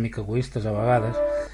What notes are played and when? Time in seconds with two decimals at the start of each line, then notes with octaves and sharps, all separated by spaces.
0.74 D4 E4
1.14 D5